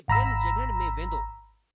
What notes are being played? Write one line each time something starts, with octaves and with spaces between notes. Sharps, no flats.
G#1 A#5 B5 E6